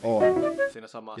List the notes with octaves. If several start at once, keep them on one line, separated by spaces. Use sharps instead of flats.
F#4 D#5
E4
D5
C#5